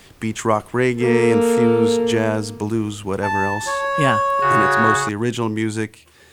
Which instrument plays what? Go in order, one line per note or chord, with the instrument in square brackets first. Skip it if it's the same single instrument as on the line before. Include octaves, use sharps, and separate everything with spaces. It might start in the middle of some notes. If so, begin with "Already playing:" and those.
[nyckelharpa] A#3 A4
[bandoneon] A5
C#5
[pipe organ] C#3 F#4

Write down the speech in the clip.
beach rock reggae, infused jazz, blues, whatever else. Yeah. And it's mostly original music.